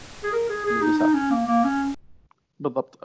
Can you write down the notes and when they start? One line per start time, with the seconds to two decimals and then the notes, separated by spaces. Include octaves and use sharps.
0.23 G#4
0.33 A#4
0.49 G#4
0.66 G#4
0.82 D#4
0.98 D#4
1.14 C#4
1.30 A#3
1.47 A#3
1.64 C#4